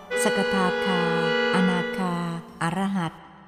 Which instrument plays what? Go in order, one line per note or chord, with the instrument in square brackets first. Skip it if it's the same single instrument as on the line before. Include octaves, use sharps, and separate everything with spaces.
[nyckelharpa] A#3 G#4 [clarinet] B4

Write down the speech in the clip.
สกทาคาอนาคาอรหัต